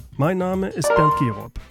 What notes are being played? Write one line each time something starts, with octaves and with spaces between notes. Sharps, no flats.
D5
A#4
C6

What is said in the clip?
Mein Name ist Bernd Gerob.